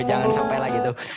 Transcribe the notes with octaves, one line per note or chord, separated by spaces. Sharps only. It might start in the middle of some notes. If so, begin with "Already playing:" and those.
Already playing: B3
G#3
A3
C#4
C#4
B3